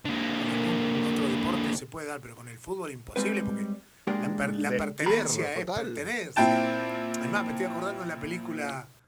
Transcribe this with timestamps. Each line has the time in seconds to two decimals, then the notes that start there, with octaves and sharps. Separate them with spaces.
0.06 D3 A#3
3.16 G3 G#3 C4 B4
4.07 G#3 A#3 D4 G4 G#4 A#4
5.06 D#2 G#4 A#5 B5
6.36 A#2 C4 E4 G5 A5